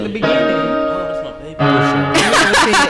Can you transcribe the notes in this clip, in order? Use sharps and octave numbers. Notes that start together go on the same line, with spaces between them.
C#4 D#4 A#4
G#2 C#3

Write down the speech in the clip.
at the beginning. Oh, that's my baby. It was trash. You haven't it.